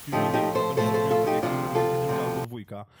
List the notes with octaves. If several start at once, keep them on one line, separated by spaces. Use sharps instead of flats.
A2 F3 A3 D#4 G4
D#4 G4
A4 C5
A2 F3 A3 A4 C5
A4 C5
F4 A4
D#4 G4
D2 C3 F3 D4 F4
F4 A4
D2 C3 F3